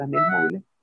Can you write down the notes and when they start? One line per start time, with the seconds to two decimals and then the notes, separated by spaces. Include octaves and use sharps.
0.15 E5
0.29 F#5